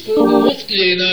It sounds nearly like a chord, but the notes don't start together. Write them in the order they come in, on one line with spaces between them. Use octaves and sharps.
D4 A#3 G4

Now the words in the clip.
کو مفت لینا